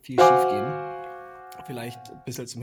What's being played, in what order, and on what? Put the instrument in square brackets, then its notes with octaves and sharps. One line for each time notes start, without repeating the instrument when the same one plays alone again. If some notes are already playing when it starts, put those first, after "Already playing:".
[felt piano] F#4 C5 F5 F#5 G#5 D6